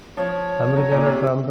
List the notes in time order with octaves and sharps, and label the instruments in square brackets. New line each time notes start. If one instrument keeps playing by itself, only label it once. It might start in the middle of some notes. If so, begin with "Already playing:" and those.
[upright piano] F3 [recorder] C#5
[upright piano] F#3
A#2
C3